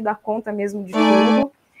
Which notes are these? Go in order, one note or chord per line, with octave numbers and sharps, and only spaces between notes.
A3 D#4 D5 G#5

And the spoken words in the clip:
dar conta mesmo de tudo.